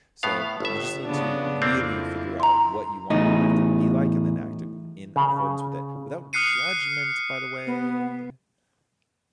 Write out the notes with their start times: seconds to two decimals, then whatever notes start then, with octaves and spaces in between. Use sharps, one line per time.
0.23 A2 B3 F5
0.60 G1 E5
1.05 C#3 B3 D4
1.62 F2 A#3 C4 D4 E4
2.40 A#5 C6
3.10 E2 A2 D#4
5.16 C#3
6.33 D#6 F6 F#6 C7 C#7 D#7
7.67 B3